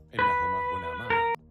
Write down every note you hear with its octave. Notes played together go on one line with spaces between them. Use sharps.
B4
A#4